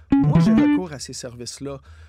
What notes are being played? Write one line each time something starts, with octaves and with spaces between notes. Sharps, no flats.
C#4
D3
E3
A3
D4